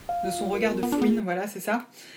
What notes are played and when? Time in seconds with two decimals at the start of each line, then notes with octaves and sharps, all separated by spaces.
0.09 F5
0.24 F4
0.39 F4
0.54 A#4
0.68 B3
0.83 B3 F4
0.92 D4
0.98 B3 G#4